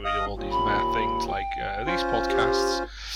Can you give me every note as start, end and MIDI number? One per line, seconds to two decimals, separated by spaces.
0.04 0.26 75
0.04 0.26 77
0.04 0.26 87
0.36 1.31 39
0.36 1.31 46
0.51 1.25 83
1.27 1.90 79
1.87 2.83 61
1.87 2.83 65
1.87 2.83 72
2.28 2.70 67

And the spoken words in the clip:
we do all these mad things like uh, these podcasts.